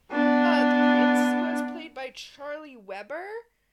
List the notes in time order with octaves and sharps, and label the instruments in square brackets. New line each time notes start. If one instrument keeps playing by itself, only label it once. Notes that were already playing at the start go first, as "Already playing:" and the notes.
[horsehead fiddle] B3 D4